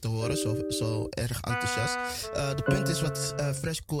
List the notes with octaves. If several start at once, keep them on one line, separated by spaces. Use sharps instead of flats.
D#4 G4 D5
B3
A3
C#3 C5 F#6